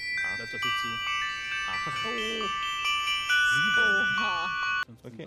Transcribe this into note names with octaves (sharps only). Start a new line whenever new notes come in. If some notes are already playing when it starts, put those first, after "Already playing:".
Already playing: B6 D7
G6
D6 D7 F#7
D6 C#7 E7
A6
B6
C#7
D7
G6 C#7 E7
B6 D7
G6 D7 F#7
E7 G7
D6
E7 G7
E7
D6 D7 F#7
D7 F#7
F#6 D7 F#7
F#6
C#6
C#6